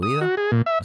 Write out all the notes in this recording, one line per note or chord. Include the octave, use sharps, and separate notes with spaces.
D#6
F#4
G#4
A#2
E5